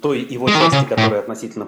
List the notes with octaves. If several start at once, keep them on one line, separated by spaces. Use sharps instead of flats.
G#3
D#3
E3
C#3
A2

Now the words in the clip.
той его части, которая относительно